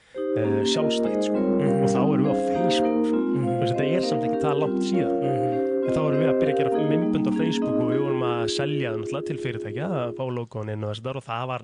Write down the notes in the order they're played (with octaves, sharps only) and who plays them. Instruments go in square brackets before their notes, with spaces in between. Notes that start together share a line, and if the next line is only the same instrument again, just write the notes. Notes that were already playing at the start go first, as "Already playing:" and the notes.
[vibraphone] D#4 G4 C5
A#3 C#4 G4
A#3 F4 A#4 D#5
G#3 D#4 G#4 C5 D#5
G3 C4 F4 A#4 C#5
G3 C#4 G4 A#4 F5
G3 C4 D#4
C#4 G#4 C5 F5
A#3 D#4 G4 C5 F5
A#3 D#4 A#4
G#3 C4 F4
F4 C5 F5
C4 G4 C5 D#5
A#3 D#4 A#4 F5
C#4 G4 A#4
G3 C4 F4
C#4 F4 A#4 C#5 F5
D#4 G4 C5 F5
C#4 G4 C5
C4 F4 C5 D#5
C4 G4 C5 D#5
C#4 G4 A#4 F5
A#3 D#4 G#4 D#5
G3 A#3 D#4
A#3 C#4 G#4
C4 D#4 G#4 D#5
F4 G#4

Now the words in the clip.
uh, sjálfstætt, sko, Mhm. og þá erum við á Facebook, sko, veist, þetta er samt ekki það langt síðan Mhm. En þá erum við að byrja að gera mymbund á Facebook og við vorum að selja það náttúrulega til fyrirtækja að fá logoðin inn og þess að og það var